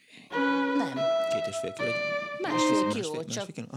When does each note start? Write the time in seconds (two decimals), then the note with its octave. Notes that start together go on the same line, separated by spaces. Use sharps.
0.30 C#4 B4
0.96 E5
1.79 D5
2.47 D#4 C5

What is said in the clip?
nem. Két és fél kiló, egy másfél kiló, másfél, csak másfél kiló?